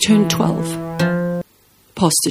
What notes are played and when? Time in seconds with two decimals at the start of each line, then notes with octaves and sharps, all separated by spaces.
0.09 E3
0.99 F3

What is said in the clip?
turned 12, Pastor